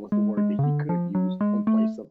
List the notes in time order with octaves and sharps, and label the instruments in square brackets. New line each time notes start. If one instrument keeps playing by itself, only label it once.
[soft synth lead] G#3
G#3
C#3
D3
F3
F#3
G#3
A3